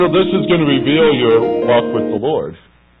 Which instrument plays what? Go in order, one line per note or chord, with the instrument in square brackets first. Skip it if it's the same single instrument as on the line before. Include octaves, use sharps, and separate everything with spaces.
[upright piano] F3 [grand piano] D#4
[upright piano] F3
G#3
D#4
[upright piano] F3 [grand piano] F4
[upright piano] F3 [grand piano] F4
[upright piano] G#3
[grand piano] G#4
[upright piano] D#4
[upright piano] G#4 [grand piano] A#4
[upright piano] F3 [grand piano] F5
[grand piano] D#5
[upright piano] A#3 [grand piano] C5
[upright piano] F4
[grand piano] D#4 [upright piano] G#4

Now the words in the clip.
know, this is going to reveal your walk with the Lord.